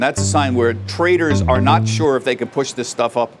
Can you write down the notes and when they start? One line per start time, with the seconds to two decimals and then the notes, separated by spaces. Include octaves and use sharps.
0.17 G2
1.18 A2
1.30 G2
1.43 E2
1.55 G2
1.68 A2